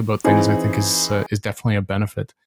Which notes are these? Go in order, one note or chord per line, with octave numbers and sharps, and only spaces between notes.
E3 C4 D#4 G#4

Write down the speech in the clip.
about things, I think is, uh, is definitely a benefit.